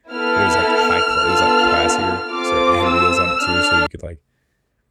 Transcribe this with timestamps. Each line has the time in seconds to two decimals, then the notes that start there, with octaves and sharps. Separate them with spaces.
0.12 B3 E4 A4 F6
1.22 B3 D4 F4 A4
2.32 C4 F4 A4 D6
2.87 E6
3.41 D4 A4 F6